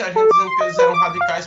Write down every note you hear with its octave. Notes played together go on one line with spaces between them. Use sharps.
A4
D6
C6
D#5
B4
D6
D6
F5